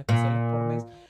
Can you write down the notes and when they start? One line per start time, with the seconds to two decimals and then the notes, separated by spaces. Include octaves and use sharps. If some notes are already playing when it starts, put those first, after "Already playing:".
0.09 A#2